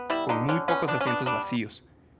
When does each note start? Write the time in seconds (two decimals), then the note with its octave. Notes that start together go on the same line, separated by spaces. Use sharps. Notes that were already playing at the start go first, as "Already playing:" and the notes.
Already playing: B3
0.10 G3 E4
0.29 D3 D#4
0.49 D3 C#4
0.68 B3 C#4
0.88 B2 D4
1.01 C#4
1.06 B3 D4
1.26 G3 D4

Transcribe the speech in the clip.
con muy pocos asientos vacíos.